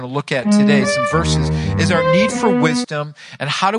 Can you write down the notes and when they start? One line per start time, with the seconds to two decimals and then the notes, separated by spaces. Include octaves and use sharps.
0.45 G#3
0.84 D5
1.21 D#2
1.65 G2
1.97 C5
2.33 B3